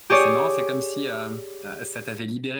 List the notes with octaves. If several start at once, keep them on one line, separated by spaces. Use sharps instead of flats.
G4 G#4 C#5 D5